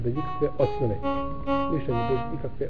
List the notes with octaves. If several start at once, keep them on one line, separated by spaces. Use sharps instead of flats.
F#4
G#4
C#4
C#4
A#3